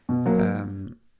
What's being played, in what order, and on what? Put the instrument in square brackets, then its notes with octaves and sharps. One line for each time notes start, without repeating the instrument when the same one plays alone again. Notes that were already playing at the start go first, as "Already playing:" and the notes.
[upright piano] B2
F#3 A#3